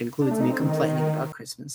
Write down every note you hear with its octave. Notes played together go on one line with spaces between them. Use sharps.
D4
A3
D#4
C4
D#3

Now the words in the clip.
includes me complaining about Christmas